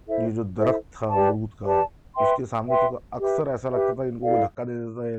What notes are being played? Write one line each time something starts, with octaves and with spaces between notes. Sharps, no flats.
E4 A4 C5 E5
E4 A4 C5 E5
G4 B4 D5 A5
G4 B4 D5 A5
B4 E5 G5 C6
B4 E5 G5 C6
G4 B4 E5
G4 B4 E5
E4 A4 D5 F5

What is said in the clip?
یہ جو درخت تھا امرود کا اس کے سامنے تو اکثر ایسا لگتا تھا ان کو کوئی دھکا دے دیتا تھا